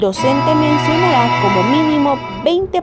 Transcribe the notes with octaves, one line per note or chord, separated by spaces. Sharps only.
B2 E4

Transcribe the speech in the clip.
docente mencionará como mínimo 20